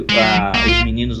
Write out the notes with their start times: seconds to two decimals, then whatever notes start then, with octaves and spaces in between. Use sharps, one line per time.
0.10 G#3
0.23 F#3
0.54 A#3
0.68 F4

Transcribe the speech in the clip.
uh, os meninos